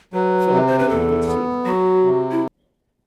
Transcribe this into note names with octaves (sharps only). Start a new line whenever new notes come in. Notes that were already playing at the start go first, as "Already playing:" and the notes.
F#3 B4
C3
C5
B4
E2 A4
B3
F#3 F#4
C3
E4